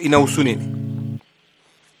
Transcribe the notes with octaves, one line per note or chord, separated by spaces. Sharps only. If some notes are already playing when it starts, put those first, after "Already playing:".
A2 C#3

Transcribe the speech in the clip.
inahusu nini?